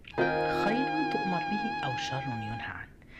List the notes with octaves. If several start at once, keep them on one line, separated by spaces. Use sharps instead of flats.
D#3 C4 F4 A#4 G5 G#5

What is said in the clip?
خير تؤمر به أو شر ينهى عنه.